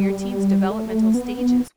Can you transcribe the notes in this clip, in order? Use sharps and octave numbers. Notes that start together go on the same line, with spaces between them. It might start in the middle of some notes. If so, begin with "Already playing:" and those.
Already playing: G3
A3
B3